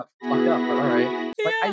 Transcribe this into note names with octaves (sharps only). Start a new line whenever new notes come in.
B3 E4 F#4 G#4 B5 A#6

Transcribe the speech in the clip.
of fucked up, but all right. Like I, Yeah.